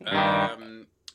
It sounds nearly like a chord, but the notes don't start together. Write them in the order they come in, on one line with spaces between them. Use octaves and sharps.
G2 D#3 G3